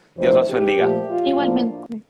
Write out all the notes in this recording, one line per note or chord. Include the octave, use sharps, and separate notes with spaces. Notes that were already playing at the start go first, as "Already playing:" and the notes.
F2 C3 E3 A3 D4 C5
G4
A#2 F3 A3
F4
A2 F3 A#3 D4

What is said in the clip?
Dios los bendiga. Igualmente.